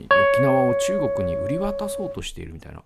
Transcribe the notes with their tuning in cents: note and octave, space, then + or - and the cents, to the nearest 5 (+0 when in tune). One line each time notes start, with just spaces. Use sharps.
C#5 +5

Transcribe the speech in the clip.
沖縄を中国に売り渡そうとしているみたいな。